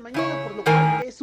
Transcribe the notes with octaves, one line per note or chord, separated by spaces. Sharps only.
C#3 E4 C#5
A2 D#3 A#4 G#5